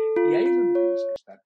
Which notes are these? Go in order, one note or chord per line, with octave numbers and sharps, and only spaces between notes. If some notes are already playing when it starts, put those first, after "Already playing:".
Already playing: A4
F4
F4
C#5